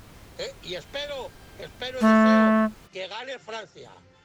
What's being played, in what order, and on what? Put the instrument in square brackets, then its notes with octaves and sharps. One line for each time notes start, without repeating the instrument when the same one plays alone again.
[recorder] A3